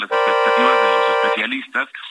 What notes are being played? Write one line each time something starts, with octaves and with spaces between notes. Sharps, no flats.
A#4 C5 D5 G5 B5